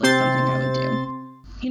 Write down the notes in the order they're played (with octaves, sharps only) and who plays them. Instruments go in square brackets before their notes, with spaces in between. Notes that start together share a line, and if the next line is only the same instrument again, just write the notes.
[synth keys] C3 C4 C5 C6 A6